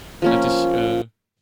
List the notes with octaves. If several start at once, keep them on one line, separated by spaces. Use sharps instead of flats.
F3 A#3 C#4